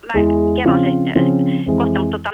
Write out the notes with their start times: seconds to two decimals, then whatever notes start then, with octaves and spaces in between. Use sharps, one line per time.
0.14 E2 E3 G#3
0.65 C#3 F3 C4 F4
1.15 C#3 F3 C4 F4
1.66 F2 E3 G#3